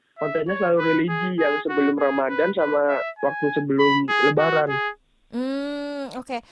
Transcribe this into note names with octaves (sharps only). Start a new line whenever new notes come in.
E5
C#5
B4
G#4
G#4
F#4
G#4
B4
B4
E5
G#5
B5
G#4
F#4
G#4